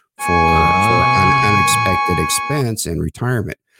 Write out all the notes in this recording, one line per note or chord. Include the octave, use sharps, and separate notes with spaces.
G#5 C#6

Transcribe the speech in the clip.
for for an Ah. unexpected expense in retirement